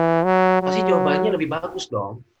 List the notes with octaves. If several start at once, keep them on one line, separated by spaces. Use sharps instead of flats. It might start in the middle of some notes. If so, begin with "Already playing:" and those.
Already playing: E3
F#3
F#3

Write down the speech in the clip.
Pasti jawabannya lebih bagus dong.